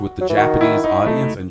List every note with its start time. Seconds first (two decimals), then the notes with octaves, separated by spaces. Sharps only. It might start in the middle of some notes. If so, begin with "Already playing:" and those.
Already playing: F#4
0.21 F#3
0.29 E3
0.37 D#3 F#4
0.61 E4
0.84 D#4
1.06 A3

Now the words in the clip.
with the Japanese audience and